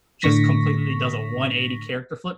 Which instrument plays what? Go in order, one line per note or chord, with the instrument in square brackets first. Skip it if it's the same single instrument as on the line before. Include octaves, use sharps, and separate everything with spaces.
[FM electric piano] A2 D3 C#6 A#6 B6